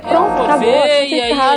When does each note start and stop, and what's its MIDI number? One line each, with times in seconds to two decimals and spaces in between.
0.01 0.79 53
0.01 0.79 54
0.01 0.79 58
0.01 0.79 63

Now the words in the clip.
Pronto, eu vou acabou. Ver, e aí errado.